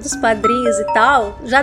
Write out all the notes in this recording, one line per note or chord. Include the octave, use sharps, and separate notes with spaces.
C#4
E6
D5
A#5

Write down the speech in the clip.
dos padrinhos e tal, já